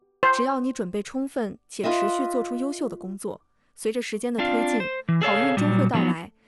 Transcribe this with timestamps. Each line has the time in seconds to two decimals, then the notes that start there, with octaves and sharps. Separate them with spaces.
0.23 C5
1.84 F4 B4 D#5 E5
4.38 C4 D4 F4 F5
4.80 C5
5.09 E3
5.22 G#4 A4 C#5 F5
5.57 A#2 F#3 G3
5.94 D3 F3 F#3 B3 D#4